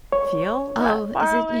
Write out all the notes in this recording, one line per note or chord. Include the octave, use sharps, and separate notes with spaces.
C#5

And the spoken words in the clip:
feel that Oh, far is it, away.